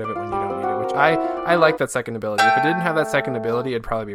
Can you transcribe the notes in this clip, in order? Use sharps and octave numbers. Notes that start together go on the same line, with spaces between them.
D5
F4
G3
C4
F#4
A#4
E5
E4
F4
D5
D#4
B4
A3 G5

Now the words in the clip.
of it when you don't need it which i i like that second ability if it didn't have that second ability it'd probably be